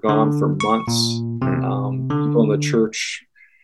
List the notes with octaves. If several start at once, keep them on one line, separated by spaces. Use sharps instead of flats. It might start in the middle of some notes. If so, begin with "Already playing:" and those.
D3
C#6
A#2
C3
D3